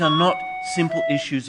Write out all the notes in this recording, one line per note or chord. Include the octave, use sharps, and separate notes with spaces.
C#6
F#5
E5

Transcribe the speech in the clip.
are not simple issues